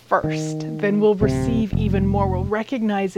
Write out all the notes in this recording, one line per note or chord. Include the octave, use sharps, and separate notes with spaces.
D#3
D1 C3
F1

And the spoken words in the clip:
first, then we'll receive even more. We'll recognize